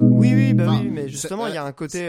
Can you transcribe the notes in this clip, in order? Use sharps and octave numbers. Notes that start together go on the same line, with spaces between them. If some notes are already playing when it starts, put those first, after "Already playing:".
Already playing: B2 G#3 B3 D#4